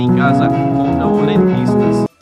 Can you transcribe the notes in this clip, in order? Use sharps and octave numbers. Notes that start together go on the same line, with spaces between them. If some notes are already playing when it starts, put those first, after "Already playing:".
Already playing: B2
F#3
C#3
E3
C#3
C#3
E2
G#3
D3
F#3
B2
G#3
E3